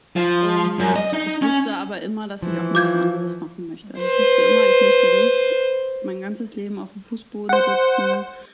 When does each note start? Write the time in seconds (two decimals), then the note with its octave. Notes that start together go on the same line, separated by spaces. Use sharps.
0.16 F3
0.79 F#2
0.96 D#5
1.13 D#4
1.42 C#4
2.43 E3 F3
2.75 F4 D6 G6 G#6
4.00 B4 C5
7.49 C5 F#5